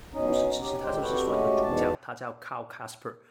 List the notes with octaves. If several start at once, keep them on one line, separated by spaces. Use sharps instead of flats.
B2 C#4 D#4
C#4 G4
D#2 A#2 G#3 G4 C5 G5
C3 F#4 A4 B4 G5
G#3 A3 C#4 F#4 G4
E2 G#2 B2 A5